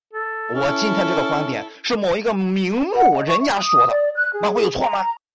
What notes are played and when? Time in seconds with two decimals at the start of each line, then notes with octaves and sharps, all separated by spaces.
0.13 A4
0.55 C#4 E4 A4
2.95 F#5
3.14 D#5
3.29 C#6
3.41 E5
3.57 D#6
3.89 D5
4.15 F#6
4.35 G#4
4.80 A#5